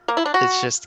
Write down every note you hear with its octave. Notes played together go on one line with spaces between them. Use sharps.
A#3
E4
D4
F#4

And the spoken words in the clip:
it's just